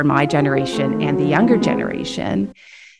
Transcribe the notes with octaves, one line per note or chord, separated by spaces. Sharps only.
E4
F4
G#4
G4
F4
C4
A3
D#3
F#3
F#3
F3
F3
E3
G#3
B3
C4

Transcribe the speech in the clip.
and my generation and the younger generation,